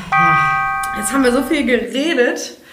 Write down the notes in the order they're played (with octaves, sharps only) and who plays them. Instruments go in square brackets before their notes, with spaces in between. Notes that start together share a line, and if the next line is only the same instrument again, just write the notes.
[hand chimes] G5 C#6 D#6 G6 B6 D7